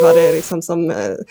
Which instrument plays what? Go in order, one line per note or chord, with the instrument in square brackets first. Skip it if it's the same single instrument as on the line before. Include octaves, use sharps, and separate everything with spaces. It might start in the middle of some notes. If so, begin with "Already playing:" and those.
Already playing: [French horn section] B4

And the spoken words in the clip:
var det liksom som, eh,